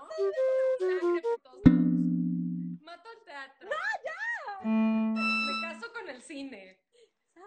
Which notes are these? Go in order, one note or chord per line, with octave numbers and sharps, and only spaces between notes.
G4
C5
F#4
F4
A#4
F3 B3 C4 D4
A3
E6